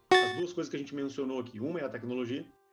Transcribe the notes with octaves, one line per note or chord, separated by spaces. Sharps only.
F#4 A6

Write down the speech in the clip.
As duas coisas que a gente mencionou aqui. Uma é a tecnologia,